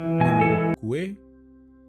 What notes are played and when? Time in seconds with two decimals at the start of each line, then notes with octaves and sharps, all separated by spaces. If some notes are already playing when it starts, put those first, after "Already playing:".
Already playing: E3
0.20 G#3 G#5
0.41 A4
0.51 E3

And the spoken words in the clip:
menurut gue